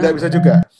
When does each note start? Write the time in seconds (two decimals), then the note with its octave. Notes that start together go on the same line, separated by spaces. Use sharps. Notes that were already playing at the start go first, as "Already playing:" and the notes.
0.21 C#3
0.27 E3
0.33 F3